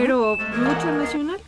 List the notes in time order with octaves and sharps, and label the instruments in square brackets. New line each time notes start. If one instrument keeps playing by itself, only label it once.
[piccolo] E7
[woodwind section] C3 G#3 A3
[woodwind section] E3 D#5 [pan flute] A#4 [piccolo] G#6
[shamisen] A#3 F#4 [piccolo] A#5
[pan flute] B3 [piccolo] C7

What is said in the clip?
pero mucho nacional.